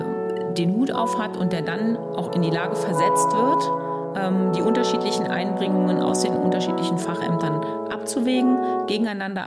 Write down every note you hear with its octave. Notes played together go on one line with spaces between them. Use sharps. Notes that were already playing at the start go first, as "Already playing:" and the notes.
Already playing: A2 F#3 A4
B4
A4
C#3 E3 G#3
A4
A4
B4
B2 F#3 A4
D4
D4
E4
A2 G#3 E4
F#4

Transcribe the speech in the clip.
äh, den Hut auf hat und der dann auch in die Lage versetzt wird, ähm, die unterschiedlichen Einbringungen aus den unterschiedlichen Fachämtern abzuwägen, gegeneinander